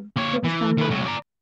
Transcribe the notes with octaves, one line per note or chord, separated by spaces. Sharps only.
A#3 C#5
E3
D#3 B4
C2 F#3
D5 A#5